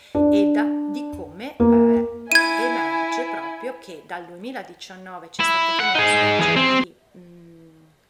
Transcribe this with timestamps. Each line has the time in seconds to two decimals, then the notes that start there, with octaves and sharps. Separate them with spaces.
0.15 D4
1.60 A#3
2.32 E4 G#5 G#6 D#7
5.40 E4
5.80 F#5
5.95 D#4 G#4
6.39 E3 G#4
6.56 C4